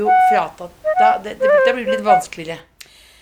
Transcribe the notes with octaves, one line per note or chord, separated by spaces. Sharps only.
F#5
D#5
F#5
C5
D5
C5
C5
F#5